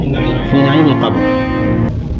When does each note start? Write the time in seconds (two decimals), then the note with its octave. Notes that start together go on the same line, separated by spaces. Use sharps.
0.16 A#2 F3 C4 D#4
0.49 C#4 F4
1.13 C4 D#4
1.46 A#2 F3